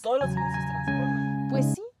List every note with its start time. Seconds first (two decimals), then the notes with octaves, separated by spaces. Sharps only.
0.21 E2 C#3 F#3 G#5
0.37 A#5
0.54 G#5
0.88 C#2 C#3 G#3 C#4 G#5
1.54 C#3 G#3 D#4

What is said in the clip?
todos los inicios transforman. Pues sí,